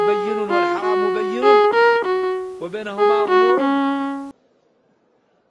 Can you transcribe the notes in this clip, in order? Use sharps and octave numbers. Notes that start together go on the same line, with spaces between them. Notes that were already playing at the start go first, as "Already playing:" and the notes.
Already playing: G#4
F4
F#4
G#4
A#4
F#4
G#4
F#4
C#4